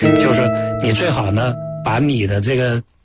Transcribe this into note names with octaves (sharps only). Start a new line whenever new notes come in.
A2 D#3 E5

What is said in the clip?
就是你最好呢把你的这个